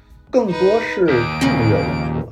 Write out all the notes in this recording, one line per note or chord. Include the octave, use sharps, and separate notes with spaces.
D#4 B4
D#2 D7
F2 A#2 C#3